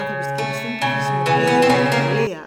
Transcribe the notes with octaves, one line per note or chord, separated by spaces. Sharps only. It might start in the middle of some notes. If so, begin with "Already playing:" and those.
Already playing: C#3
A3
C#3
E3 B3
B3
C4
C#3 B3
A#3